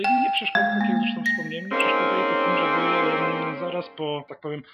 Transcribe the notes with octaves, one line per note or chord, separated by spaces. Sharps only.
G5
G#3
A#3
A#6
G#2 A#3 C4 C#4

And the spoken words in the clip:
nie przeszkadza, tak jak zresztą wspomniałem, nie przeszkadza jej to w tym, żeby zaraz po, tak powiem,